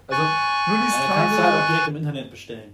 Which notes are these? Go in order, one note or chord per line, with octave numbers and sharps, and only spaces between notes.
G#5 C#6 F#6 A6